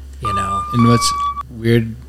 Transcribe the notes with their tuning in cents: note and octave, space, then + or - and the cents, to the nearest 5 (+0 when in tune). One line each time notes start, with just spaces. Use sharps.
D6 +35
D6 -45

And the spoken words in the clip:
you know. And what's weird